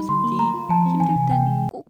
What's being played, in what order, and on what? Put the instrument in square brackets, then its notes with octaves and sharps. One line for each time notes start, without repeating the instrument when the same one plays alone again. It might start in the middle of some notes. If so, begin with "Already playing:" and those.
Already playing: [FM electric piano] G3 D#4 [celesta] B5
[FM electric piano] D3 [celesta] C6
[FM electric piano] A#3
[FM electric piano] A3 [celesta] A#5
[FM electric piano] F4
[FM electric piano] F3 [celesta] A5
[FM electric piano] C4
[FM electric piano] E3 [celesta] G#5
[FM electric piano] C3
[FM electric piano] C3 [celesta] G5
[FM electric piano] G#3